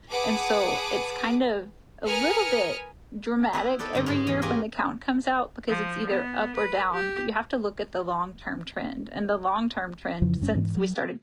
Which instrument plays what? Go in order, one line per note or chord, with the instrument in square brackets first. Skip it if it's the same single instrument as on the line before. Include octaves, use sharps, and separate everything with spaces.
[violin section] G#4 B4 F#5 A5 D6 D#6
A#4 B4 G#5 D#6 F6 C#7
[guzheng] B3 E4 F#5
D#4 A4 B4 D5 G5
G2 D3 C#5
G#2 B3 C#4 G#4 C#5
E2 G#4 D#5
C#4 F4 G4 A#4 F#5 G#5
[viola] F3
B3
B4
G4
[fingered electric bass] F2 C#3 E3 F3
F#1 G2 C#4
G#2 E3
F#3